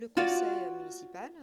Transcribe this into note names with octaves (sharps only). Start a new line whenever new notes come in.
F4 F#4 C#5 D5